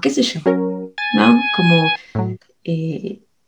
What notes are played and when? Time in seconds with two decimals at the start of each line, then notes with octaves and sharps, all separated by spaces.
0.46 F#3 C#4 A#4
0.98 G#5 A6
2.15 A2 F#3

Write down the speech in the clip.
qué sé yo, ¿no? Como, eh,